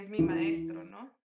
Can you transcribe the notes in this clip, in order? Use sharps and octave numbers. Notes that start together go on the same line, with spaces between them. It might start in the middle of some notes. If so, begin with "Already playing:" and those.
E3